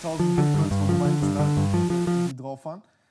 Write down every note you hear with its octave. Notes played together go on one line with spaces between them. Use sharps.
F3
D3
G2
G2
F3
D3
G2
D3
G2
F3
F3
F3